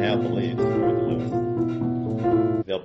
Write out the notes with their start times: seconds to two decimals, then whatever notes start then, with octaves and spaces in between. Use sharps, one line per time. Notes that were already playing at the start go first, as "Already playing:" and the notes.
Already playing: A2 F4
0.08 B2
0.33 B2
0.58 A2 G4
0.75 E4
0.82 A2 F4
1.07 B2
1.31 B2 F4
1.57 B2 E4
1.81 B2
2.06 A2
2.23 F4
2.31 A2 E4